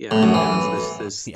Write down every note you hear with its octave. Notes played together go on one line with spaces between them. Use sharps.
A2
F#2
E3